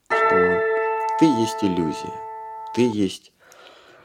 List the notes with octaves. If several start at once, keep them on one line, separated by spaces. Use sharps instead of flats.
A4 E5 A5